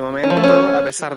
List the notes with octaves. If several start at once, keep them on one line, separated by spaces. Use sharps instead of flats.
C#4
F3
A3
C#4